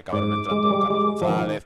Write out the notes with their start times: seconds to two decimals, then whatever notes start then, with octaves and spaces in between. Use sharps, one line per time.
0.12 G#2 D6
0.51 G#3
0.71 G3
0.90 G#3
1.22 F3
1.29 D#3